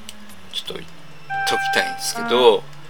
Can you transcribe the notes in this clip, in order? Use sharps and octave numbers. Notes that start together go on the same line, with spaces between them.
G5
A#3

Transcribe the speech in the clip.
ちょっと言っときたいんですけど、